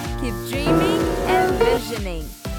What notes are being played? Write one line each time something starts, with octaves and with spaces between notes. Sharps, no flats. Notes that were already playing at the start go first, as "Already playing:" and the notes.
Already playing: A#2
E1 D#2 D#3 F#3 B3 E4
F#4
A#4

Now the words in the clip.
Keep dreaming and visioning.